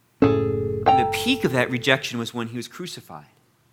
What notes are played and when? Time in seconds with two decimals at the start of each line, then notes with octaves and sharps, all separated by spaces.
0.22 F#1 A2 C#4 G#4 A4
0.86 A4 G5 A#5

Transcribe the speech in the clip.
And the peak of that rejection was when he was crucified.